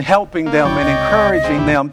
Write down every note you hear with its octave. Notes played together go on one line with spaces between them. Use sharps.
A#3
G1 D3 F#3 E4 C#5 D5 G5
C#2 C3 D#5
G#3 C4
C2 A#2 D#3 E4 G4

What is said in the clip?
helping them and encouraging them